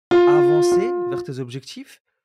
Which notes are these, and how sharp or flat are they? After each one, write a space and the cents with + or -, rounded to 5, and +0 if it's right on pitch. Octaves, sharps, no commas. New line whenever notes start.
F4 +10
F4 +20